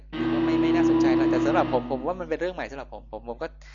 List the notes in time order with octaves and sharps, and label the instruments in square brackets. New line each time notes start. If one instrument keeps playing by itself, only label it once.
[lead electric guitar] B2 D#3 [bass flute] E4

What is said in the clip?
หรือว่าไม่ไม่น่าสนใจแล้วแต่สำหรับผมผมว่ามันเป็นเรื่องใหม่สำหรับผมผมผมก็